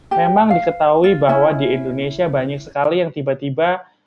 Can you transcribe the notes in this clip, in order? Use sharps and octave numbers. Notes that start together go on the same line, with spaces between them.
G4
F5
F4
C#4 E4 E5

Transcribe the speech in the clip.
memang diketahui bahwa di Indonesia banyak sekali yang tiba-tiba